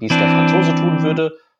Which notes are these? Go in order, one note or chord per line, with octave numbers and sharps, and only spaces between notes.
E3 C4 D4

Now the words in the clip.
wie es der Franzose tun würde.